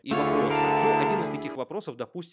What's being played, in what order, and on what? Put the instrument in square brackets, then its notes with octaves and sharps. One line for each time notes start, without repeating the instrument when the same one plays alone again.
[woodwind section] D2 D3 [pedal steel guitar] A3 F4 C#5 [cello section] D4 E4 G#4
[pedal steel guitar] A#4 F5 [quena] A5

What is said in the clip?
и вопросы. Ну, один из таких вопросов, допустим,